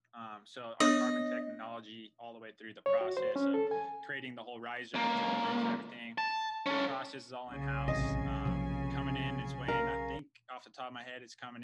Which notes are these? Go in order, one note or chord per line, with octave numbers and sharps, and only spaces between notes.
B3 D4 C#5 D#5
C#5
F#4
C5
C#4
A4
G#5
C#2 A#3
A5
C#4 A4
B1 C#3 G#5
A1 C3 D#5
C3 F3 A#3
A#4 F5